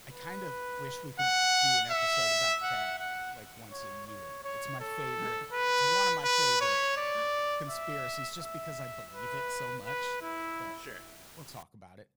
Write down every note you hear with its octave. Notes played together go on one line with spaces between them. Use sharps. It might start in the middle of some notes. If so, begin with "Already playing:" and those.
B4
F#5
E5
F#5
F#5
C#5
C#5
C#5
A4
B4
B4
C#5
D5
E5
E5
B4
B4
E4